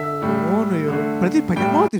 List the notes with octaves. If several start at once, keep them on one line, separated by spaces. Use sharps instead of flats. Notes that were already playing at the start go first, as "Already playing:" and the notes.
Already playing: E5
A2 G3
D3 A3
A2 G3 G5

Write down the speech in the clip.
Ngono yo. Berarti banyak motif